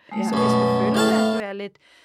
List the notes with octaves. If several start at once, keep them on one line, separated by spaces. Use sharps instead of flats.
G#3 A3
F#2 B2
A2 F5 A5